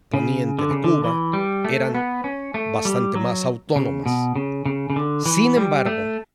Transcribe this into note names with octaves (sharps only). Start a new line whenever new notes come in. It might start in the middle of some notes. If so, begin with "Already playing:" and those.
C#3
D3
C#3
D3
E3
G3
A3
B3
C#4
A3
G3
F#3
C#3
B2
C#3
C#3
C#3
D3
E3
G3
A3